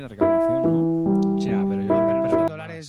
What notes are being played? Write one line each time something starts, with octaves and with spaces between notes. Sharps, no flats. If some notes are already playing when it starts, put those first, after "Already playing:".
E4
E3
G3
G3
E4
E4